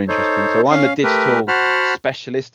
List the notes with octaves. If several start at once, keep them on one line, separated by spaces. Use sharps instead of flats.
D#4 A4 C5 C#5
C#4 F5
A3 G4 A#4 B4
F#4 C5 F#5 A5 B5 F6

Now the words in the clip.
interesting. So I'm a digital specialist.